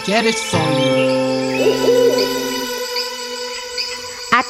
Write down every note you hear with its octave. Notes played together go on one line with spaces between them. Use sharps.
C3 C4